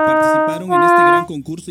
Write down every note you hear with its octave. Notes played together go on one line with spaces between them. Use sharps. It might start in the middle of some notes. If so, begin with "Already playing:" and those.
Already playing: D#4
F4